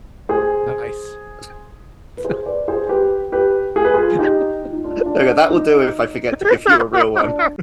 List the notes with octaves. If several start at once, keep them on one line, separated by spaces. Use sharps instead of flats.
G#4 C5
B4
G#4 C5
B4 D5
G#4 C5
G4 B4
G4 B4
G#4
B4
F4 G#4
D#4 G4
F4
D#4
D4 F4
D4
D#4
D4